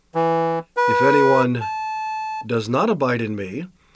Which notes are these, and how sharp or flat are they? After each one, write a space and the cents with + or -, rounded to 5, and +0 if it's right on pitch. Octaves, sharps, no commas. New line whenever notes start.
E3 +5
B4 -25
A5 -20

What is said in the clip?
If anyone does not abide in me,